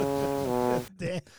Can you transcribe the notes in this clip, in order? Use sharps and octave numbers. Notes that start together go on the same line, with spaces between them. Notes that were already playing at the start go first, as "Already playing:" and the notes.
Already playing: C#3
B2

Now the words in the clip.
Det, det.